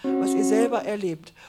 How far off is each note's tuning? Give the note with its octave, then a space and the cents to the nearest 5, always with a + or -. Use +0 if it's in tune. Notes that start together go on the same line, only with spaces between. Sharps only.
C#4 -35 F#4 +0